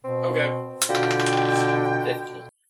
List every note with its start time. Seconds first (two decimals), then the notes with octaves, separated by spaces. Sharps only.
0.04 B2 C4
0.89 B2 D3 F4 F#4 F5 G5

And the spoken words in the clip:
Okay. Fifteen.